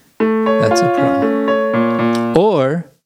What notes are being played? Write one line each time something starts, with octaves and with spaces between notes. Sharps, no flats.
A3
C#5
F4
C#4
A3
C#5
A#2
A#2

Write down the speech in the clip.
That's a problem. Or,